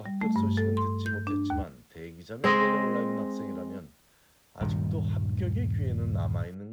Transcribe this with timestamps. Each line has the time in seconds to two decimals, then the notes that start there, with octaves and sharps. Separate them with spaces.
0.06 G3
0.21 A3
0.36 G2
0.57 A4
0.77 C6
1.06 G6
1.27 D4
1.50 D#2
2.44 G#3 C4 D#5
4.61 D#1 G2 D#3 F#3